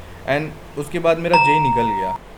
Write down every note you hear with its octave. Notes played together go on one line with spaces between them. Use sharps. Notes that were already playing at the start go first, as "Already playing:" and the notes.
A#5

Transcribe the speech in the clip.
एंड उसके बाद मेरा जे निकल गया।